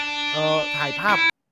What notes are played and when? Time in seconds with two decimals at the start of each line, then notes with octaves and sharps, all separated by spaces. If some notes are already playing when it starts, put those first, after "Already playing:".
Already playing: D4
1.10 E4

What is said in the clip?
เอ่อถ่ายภาพ